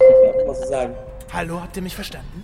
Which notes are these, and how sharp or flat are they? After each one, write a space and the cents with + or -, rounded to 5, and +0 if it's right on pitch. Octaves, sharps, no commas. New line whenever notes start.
C5 -5